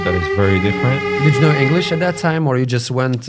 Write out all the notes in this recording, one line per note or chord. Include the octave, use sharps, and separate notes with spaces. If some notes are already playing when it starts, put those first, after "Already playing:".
Already playing: G4
F#2 D3 F#3 G#4
G#2 F3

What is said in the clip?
That is very different. Did you know English at that time, or you just went?